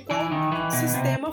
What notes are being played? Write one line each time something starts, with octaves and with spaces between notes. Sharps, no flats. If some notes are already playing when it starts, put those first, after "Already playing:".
E3
D#3
E3
B2
C3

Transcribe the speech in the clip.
qual sistema